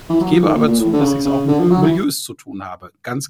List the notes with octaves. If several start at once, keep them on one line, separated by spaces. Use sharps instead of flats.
E3
F#3
F3
D#3
A#2
A#2
A2
D3
C#3
C#3
D3
F3
F#3
E3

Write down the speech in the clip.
Ich gebe aber zu, dass ich es auch mit guten Milieus zu tun habe, ganz